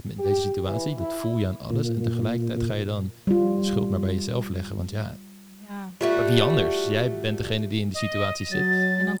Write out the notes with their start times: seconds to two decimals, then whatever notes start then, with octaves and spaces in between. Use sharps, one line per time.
0.19 G4
0.64 E3
0.98 E4
1.70 A#2
3.27 G3 F4
6.01 G3 A3 F4 F#4 E5
7.94 D#5
8.51 F#3 A6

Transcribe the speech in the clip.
in deze situatie, dat voel je aan alles en tegelijkertijd ga je dan de schuld maar bij jezelf leggen, want ja, ja, maar wie anders? Jij bent degene die in die situatie zit. en dan